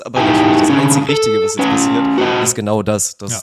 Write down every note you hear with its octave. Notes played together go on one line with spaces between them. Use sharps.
D#4 E4 G4 G#5
D3 C#4
A4
C#4 B4
F#4 C5 D#5